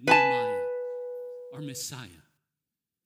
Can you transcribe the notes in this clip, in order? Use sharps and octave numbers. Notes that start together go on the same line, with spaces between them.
B4 G#5 A5